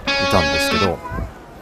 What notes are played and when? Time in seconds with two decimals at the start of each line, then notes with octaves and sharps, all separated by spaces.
0.08 C#4
0.71 A3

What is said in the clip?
いたんですけど、